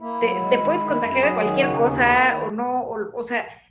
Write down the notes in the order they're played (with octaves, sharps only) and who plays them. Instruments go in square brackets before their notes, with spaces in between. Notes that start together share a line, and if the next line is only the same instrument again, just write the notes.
[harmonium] A#3 [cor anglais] E4
[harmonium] F#3
G#3
D#3
D#3
F#2
[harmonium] F#3 [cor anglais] G#4
[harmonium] D#3 [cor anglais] G#4
[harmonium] C#3 [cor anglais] F#4
[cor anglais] A#4
[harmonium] D#2
[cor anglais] G#4
[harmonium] A#3 [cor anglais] E4
[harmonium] D#3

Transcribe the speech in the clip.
te, te puedes contagiar de cualquier cosa o no, o, o sea,